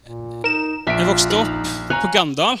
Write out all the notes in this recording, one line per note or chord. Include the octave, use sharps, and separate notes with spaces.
A#2
D#4 A#4 E7
A#1 F4 E5 F5 D7
D#4 F5 A#5 B5
C#5 F5 G#5 A#5 F#6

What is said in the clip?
Jeg vokste opp på Gandal.